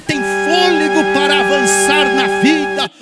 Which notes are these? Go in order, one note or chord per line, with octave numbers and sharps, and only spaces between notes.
G3 G#5